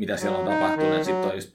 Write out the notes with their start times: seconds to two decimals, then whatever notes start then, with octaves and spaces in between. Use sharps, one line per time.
0.20 F#3
0.48 D#4
0.76 D#3
1.04 F#3